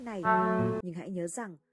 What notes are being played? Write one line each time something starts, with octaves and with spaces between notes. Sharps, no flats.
F#3 A3
A3
A#2